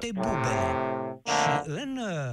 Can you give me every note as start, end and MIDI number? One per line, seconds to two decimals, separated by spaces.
0.18 1.12 45
0.18 1.12 48
1.27 1.58 41
1.27 1.58 50
1.27 1.58 57
1.27 1.58 58